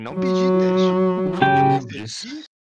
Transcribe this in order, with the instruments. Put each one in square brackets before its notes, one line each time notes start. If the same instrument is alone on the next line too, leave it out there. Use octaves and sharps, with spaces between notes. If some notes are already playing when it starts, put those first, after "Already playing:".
[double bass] F#3
[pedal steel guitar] C#3 G4 G5